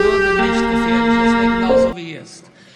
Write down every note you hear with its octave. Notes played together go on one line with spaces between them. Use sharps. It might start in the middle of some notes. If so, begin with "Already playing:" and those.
Already playing: G4 G#4
A#3
C5